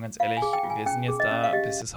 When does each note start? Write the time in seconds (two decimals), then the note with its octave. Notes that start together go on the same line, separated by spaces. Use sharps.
0.20 F4 F5
0.37 G#5
0.42 G#4
0.53 G5
0.64 F4
0.70 G#5
0.86 C#4 G5
1.08 G#4
1.20 D#5
1.31 C#4
1.44 F5
1.53 G4 D#5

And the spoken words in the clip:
ganz ehrlich, wir sind jetzt da, bis das